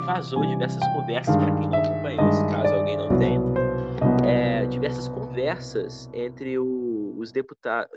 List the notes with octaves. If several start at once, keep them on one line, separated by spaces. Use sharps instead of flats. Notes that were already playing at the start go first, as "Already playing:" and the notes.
Already playing: C3 E3 G3 D6
C3 E3 G3 G#5
G5
G2 D#3 G#3 F5
E5
G2 D#3 G#3 D#5
D5
C2 B2 F#3 B3
C5
C2 B2 F#3 B3 D#5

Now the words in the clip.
vazou diversas conversas, para quem não acompanhou, se caso alguém não tenha, é, diversas conversas entre o- os deputados,